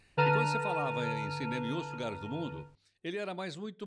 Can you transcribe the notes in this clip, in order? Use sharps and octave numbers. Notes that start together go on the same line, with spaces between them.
D3 B4 A5 A#5 F6 D#7